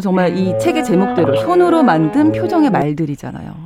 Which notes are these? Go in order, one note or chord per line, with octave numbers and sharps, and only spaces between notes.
F3
A2
B3
B3
A2
F3
B3
G#3
A2
G#3
F3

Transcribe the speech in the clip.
정말 이 책의 제목대로 손으로 만든 표정의 말들이잖아요.